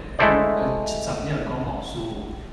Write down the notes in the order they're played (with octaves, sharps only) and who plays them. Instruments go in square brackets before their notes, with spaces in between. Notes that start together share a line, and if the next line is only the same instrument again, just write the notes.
[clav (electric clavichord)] G#3 A3 E4 A4 C5 D5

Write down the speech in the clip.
讲讲诶，一阵你来讲吼，师傅，